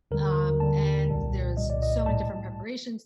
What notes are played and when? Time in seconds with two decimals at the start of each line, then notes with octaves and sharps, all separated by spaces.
0.11 D#2 D3 G3 A#4
0.60 D#2 D3 G3 A5
1.09 C2 A#2 G3
1.57 C2 A#2 G3 D#5
1.70 D5
1.82 D#5
2.06 A2 G3 A5